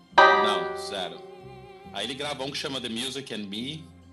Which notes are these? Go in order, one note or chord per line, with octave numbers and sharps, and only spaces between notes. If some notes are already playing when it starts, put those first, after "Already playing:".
F#3 G4 D#5 B5